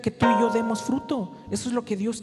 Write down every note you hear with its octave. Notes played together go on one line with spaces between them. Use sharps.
F#3 G#3 A#4 C5